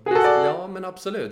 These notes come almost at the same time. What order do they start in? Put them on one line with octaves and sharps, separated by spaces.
G#4 F#4 A4 F#5 D5